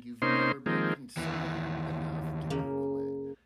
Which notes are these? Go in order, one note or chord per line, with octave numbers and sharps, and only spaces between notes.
C3 A#3 C#4 D#4 C5 C6
D#3 F3 G#3 A#3 C4
D#2 E3
F#2 C#3 A#3